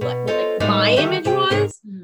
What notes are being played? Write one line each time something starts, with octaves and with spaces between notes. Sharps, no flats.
B2
F4 A4 C5 C#5 D#5
A2 G3 G#3 A#3 D#4 D5
D3 D#3 F#4 G4 E5
C3 G#4 G5
G#2 C3 D#4 G#4 A#4 C#5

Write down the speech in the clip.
like what like my image was.